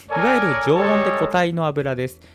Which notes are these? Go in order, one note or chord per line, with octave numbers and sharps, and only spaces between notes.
A4 A#4 C#5 D5 G#5 A#5
G3 G#3 A4 C#5 G#5 A5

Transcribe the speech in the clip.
いわゆる常温で固体の油です。